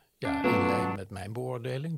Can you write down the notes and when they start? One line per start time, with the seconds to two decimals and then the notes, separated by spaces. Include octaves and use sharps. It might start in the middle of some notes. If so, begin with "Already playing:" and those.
0.25 C#4 D4
0.44 B2 F#3 A3 B3 D4 F4 B4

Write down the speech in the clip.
ja, in lijn met mijn beoordeling.